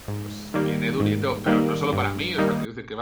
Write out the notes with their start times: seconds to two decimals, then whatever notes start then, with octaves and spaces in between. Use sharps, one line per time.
0.08 G#2
0.54 D#3 G3 A#3
1.00 G#2
1.46 D#3 G3 A#3
1.93 G2
2.38 D#3 G3 A#3 D#4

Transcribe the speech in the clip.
Pues se viene durito, pero no solo para mí, o sea, quiero decir que va